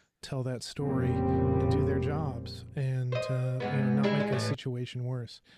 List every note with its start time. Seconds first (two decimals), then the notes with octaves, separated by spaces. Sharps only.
0.82 F1 A#2 C#3 G3 C4
3.12 C5 D#5
3.60 G#2 G#3 B3
4.04 G3 G#3 E4
4.20 G#3
4.32 A2 E3 A3